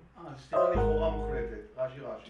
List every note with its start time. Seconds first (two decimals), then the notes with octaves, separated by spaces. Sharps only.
0.53 F#4 C5 C#5 D#5 E5
0.74 G#1 G#3 A#4 F#5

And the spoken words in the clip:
אה, סתירה לכאורה מוחלטת, רש"י רש"י.